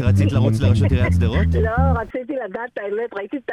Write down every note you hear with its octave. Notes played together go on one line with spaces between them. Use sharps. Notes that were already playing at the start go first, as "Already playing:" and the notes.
G2
A2
G2
A2
G2
F2
G2
F2
E2
E2